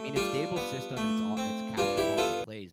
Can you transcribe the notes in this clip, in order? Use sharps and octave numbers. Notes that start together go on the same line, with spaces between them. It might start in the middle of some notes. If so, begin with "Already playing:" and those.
Already playing: A3
G3 D4 F4
B3
A3
C4
G2 D4 F4
E4 G4
B3 F4 A4